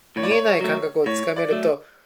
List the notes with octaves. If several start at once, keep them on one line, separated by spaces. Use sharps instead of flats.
A2 C#5
D5
C#5
F#3 A3
A2 C#5
D5
F#3 A3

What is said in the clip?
見えない感覚をつかめると